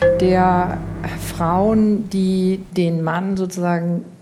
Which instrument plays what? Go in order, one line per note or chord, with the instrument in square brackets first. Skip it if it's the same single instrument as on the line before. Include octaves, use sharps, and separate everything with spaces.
[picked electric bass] G#1 G2 E3 [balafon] C5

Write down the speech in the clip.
der Frauen, die den Mann sozusagen